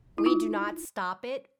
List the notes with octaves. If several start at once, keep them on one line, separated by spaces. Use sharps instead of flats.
E4
D#4 F4